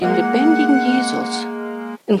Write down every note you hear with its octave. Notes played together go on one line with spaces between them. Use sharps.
G#3 A#3 F#5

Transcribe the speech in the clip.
dem lebendigen Jesus in